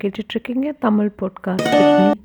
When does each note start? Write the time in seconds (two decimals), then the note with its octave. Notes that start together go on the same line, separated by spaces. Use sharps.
1.59 D#5
1.66 F#5
1.72 D4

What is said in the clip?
கேட்டுட்ருக்கீங்க தமிழ் பாட்காஸ்ட் வித் மீ